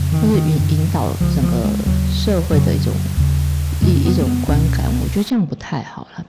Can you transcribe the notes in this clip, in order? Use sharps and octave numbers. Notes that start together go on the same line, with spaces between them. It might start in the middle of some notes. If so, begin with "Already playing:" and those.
Already playing: F2 C#3
D#3
D#3
F#2 C#3
C#2 C#3 F3
F3
G#3
D#2 C#3 F#3
F2 C#3 F#3
D#2 C#3
F2 C#3 G#3
C#4
B3
A#3
B3
C#2 B2 C#4